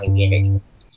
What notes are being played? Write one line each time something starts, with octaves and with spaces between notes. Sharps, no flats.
G2